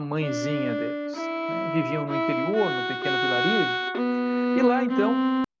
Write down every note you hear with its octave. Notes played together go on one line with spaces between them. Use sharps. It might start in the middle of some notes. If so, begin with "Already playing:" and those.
D4
E4
E4
F#4
F#4
B3
C4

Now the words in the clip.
mãezinha deles. Né? Viviam no interior, no pequeno vilarejo, e lá então